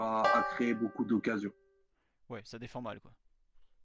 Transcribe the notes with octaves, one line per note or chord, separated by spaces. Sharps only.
G4 C#5 D5 G#5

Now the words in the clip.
à, à créer beaucoup d'occasions. Ouais, ça défend mal quoi.